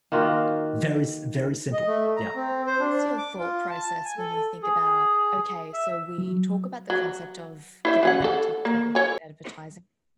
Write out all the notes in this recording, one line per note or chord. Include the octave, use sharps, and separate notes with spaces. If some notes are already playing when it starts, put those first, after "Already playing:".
D#3 A#3 F4 F#4
D#5
A3
A#5
C4
C5
D4
D6
F4
A5
G#5
A4
G#4
E5
F#3
F#3
E4 C5 E5
F#3 C#4 F#5
A4 F#5
A#3
A4 C#5 G#5